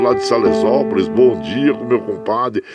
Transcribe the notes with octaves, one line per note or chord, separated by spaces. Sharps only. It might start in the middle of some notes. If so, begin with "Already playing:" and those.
Already playing: G4
G4
A3